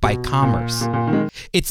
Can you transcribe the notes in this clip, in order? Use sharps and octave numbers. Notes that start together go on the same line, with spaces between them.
B2
A#2
A#2
A#2
D#3
G#3